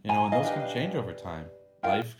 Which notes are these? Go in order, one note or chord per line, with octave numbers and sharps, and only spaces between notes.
G#5 A#5
D#5 F5
D4 G4 B4
F4 A#4 F5 G5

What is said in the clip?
You know, and those can change over time. Life